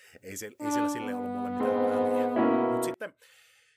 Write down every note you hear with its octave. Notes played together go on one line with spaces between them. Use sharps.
D4
B3
G#2 C4
B2 A#3 C#4 E4